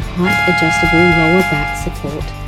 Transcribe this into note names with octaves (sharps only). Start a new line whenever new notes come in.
F5 G#5